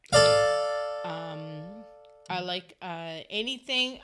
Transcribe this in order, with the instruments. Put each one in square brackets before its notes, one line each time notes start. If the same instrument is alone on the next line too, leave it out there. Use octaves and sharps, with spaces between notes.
[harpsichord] A4 D5 F5